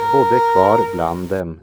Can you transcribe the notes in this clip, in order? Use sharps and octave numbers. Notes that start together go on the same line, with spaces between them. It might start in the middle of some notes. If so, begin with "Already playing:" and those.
Already playing: A#4